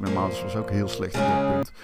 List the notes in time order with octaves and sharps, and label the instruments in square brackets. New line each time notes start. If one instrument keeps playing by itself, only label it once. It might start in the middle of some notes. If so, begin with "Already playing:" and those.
[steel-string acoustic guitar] A#2 F3 A#3
C#3 G#3 C#4 G#4